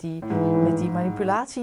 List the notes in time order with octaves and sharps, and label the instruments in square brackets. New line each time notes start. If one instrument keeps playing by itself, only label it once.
[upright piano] A2
[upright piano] G#2 [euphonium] E3
[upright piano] A2